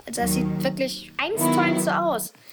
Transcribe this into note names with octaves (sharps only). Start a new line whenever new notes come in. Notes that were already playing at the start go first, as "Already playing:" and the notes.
D#2 D#3 F#3
D#3 F#3 B3 E4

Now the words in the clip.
Also das sieht wirklich eins zu eins so aus.